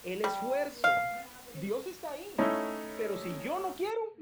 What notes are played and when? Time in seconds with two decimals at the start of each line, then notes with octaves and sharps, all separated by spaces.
0.24 G3
0.84 F5
2.38 A3 C#4 D#4 E4 A4